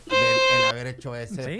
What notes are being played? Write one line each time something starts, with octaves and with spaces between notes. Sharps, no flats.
C5